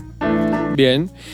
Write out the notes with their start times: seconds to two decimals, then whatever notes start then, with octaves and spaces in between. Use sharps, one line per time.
0.21 E3 A3 D4
0.52 E3 A3 D4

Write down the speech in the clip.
Bien.